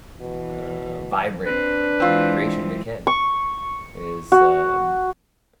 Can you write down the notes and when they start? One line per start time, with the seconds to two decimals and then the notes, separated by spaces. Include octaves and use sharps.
0.21 B2 E3
1.46 C4 D4 B4
2.00 E3 G#3 C4 F4
3.07 C#6
4.32 F#4